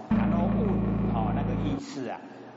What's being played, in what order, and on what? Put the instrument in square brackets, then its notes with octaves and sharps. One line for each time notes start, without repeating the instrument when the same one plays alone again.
[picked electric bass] A1 G3 A3